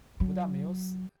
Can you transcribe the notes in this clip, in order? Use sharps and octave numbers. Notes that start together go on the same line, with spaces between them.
F#3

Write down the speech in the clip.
不但没有死，